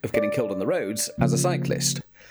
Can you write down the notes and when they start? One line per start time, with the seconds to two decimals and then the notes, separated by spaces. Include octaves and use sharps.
0.14 D5
1.18 C#3 F3 A#3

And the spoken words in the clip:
of getting killed on the roads as a cyclist.